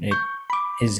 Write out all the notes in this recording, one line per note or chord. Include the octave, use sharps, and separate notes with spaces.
C#6 G6
B5 D6